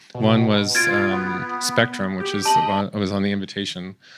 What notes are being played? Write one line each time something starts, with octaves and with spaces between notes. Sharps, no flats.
B2
F4 G#6 A6 D7
B3
G4
D#5 A5 F#7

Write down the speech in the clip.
One was um, Spectrum, which is was on the invitation.